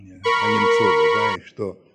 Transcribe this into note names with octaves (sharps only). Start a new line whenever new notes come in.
A#4 B5 C#6